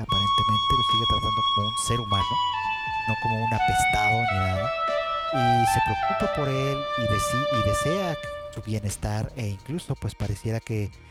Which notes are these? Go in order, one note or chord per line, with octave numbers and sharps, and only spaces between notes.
C#6
C#6
B5
A5
F#5
F#5
E5
D5
E5
D5
E5
G5
A5
G5
E5
D5
E5
D5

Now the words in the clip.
aparentemente, lo sigue tratando como un ser humano, no como un apestado ni nada. Y se preocupa por él y, y desea su bienestar e incluso pues pareciera que,